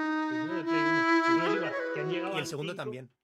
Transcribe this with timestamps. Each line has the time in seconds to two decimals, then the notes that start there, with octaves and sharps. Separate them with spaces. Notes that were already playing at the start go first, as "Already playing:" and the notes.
Already playing: D#4
0.48 E4
0.65 E4
1.47 G#4
1.54 B4
1.63 D#5
1.72 C#5
1.80 B4
1.96 F#4
2.12 E4